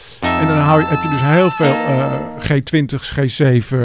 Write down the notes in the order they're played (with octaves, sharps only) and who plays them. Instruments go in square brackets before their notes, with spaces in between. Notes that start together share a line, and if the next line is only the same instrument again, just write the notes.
[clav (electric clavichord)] F2 D#4 E5 [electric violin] A5 E6
[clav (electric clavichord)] A#3 D#4